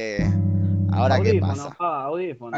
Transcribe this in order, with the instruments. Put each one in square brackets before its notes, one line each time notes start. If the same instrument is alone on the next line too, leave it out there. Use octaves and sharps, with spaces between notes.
[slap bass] G2 E3 F#3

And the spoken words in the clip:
ahora qué Audífono, pasa. pa, audífono.